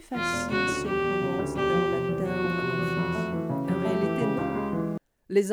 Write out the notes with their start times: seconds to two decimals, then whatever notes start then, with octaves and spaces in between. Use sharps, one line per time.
0.15 E1 F4
0.33 E1
0.50 C#3 F#4
0.68 D2
0.85 E1 G4
1.03 E1
1.21 C#3
1.39 D2
1.56 E1 G4
1.74 F3
1.91 C3
2.09 E2
2.27 E1 F#4
2.44 F3
2.62 C3
2.79 E2
2.97 F2
3.15 A3
3.33 E3
3.49 C#3
3.67 F2 G4
3.85 A3
4.03 E3
4.20 C#3
4.38 C#2
4.55 G#3
4.73 E3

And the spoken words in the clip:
facile si on commence dans la tendre enfance. En réalité, non. Les